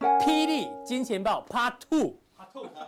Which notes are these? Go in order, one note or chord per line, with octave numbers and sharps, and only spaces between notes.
C#4 A#4 F#5 G#5